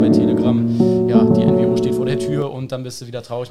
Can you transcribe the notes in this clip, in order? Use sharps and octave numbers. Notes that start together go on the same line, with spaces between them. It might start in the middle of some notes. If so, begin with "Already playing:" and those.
Already playing: A2 F#3 A3 A#3 D4 D#4
F#3
A#2
F#3
A#2 A3
F#3
F#3